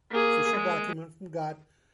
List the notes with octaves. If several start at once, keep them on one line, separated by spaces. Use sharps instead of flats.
A#3 G#4
G#3